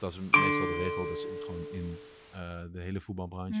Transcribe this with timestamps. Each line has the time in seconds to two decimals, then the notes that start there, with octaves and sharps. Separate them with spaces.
0.34 D3 C6 D6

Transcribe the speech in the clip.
Dat is meestal de regel, dat is in- gewoon in eh, de hele voetbalbranche.